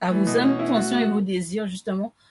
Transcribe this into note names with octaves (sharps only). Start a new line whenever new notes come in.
E3 A3
B2
C#4
E4
A3 F#4
F#4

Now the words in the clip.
à vos intentions et vos désirs justement